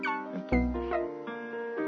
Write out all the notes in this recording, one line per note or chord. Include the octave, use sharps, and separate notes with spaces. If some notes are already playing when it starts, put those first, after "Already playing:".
A5 C#6 F#6 C#7
B1 B3 E4 C7
F4 D#5 E5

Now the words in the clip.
en tu amor.